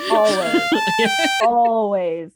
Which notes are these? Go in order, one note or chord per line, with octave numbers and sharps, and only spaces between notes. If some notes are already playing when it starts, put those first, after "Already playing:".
Already playing: D5
F5
A5
G5